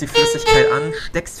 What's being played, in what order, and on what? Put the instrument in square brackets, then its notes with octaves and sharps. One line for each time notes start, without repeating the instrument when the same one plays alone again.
[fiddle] A#4
A4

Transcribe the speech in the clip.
die Flüssigkeit an, steckst